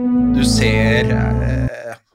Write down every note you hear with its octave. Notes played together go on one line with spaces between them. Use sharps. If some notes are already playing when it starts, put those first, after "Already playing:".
Already playing: B3
A1 A2
A3
C2 B2
C4